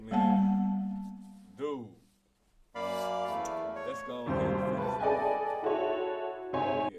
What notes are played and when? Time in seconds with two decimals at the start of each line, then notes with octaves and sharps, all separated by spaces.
0.11 G3 A#3 B3 F#5 A5
2.75 F#2 A#3 D5 F5 B5
3.29 E2 A3
3.76 C#5
4.26 G#1 D#2 C3 G3 C5
4.78 B4 A5
5.00 A4 D5 D#5 G5 G#5
5.63 E4 F#4 A4 C#5
6.53 C3 D#4 C#5 G#5